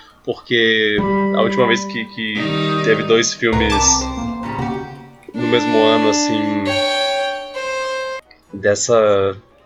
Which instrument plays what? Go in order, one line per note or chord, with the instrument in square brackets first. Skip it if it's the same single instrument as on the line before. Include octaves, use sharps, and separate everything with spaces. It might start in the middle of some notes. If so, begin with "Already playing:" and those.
[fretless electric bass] G3 [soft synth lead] B5
[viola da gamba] D#3 G3 D#4
[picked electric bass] C#2 A2 C#3 [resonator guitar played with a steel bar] B3 B4 A#5 [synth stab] A#4
[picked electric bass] C2 C4 [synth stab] A5 D6
[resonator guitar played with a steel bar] C5
[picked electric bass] A1 A#3
[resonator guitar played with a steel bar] A#2 C#3 G3
[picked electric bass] C#3 A#3 [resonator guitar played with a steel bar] F#4 G4
[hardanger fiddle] D4
C#5 G5
C5